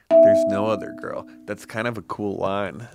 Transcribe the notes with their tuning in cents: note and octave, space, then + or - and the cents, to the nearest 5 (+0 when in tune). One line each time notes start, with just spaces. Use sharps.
B3 +20 D#4 +0 E5 +0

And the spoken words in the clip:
there's no other girl. That's kind of a cool line.